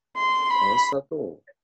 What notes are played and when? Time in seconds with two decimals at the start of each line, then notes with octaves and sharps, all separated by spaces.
0.17 C6
0.50 B5